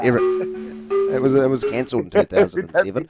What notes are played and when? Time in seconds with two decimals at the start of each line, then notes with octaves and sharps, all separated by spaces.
0.18 A3 F#4
0.36 A3
0.55 A3
0.72 A3
0.90 A3 G4
1.08 A3
1.27 D4
1.44 A3
1.62 C#4 G#4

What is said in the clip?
Every- It was it was cancelled in 2007.